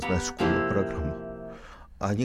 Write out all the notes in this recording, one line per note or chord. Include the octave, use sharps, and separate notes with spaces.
B3 G4 A#5
C3 F3 A#3 E4 G4 C5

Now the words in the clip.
знают школьную программу. Они